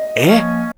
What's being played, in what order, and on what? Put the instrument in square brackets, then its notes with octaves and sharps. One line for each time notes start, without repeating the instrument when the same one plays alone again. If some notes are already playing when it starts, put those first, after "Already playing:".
Already playing: [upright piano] D#5
[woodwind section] F3 A#3 C#4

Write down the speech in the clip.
เอ๊ะ